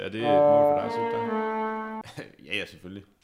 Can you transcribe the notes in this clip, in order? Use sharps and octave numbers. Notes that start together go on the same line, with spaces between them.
D3
A#3
A3